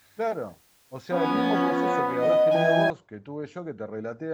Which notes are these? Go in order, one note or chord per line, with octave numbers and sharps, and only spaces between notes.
F3 B3 C#4
D#5
E3 G5 G#5